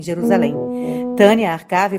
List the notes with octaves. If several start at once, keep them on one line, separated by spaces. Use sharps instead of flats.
D#2 D#3 A#3
E2 B2 B3
D#2 D#3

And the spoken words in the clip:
Jerusalém. Tânia Arcave